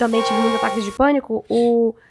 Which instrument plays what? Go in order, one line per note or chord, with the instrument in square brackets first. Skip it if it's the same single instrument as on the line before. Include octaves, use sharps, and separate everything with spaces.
[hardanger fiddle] A#4 C#6 [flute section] C5 G5 G#5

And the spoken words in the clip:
também tive muitos ataques de pânico, o...